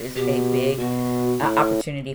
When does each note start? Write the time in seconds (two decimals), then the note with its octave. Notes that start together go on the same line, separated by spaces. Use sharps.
0.16 B2 G4
0.79 B2 F#4
1.42 A2 E4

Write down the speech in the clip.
is a big uh, opportunity